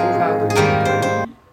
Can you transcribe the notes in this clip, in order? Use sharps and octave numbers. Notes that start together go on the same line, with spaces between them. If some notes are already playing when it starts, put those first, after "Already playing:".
Already playing: G#2 F3 G#3 C4 G#4 A#4
G#4
G#2 D#3 G3 A#3 A#4
C5
C5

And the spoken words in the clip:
Да, который как говорит, бы. отрави.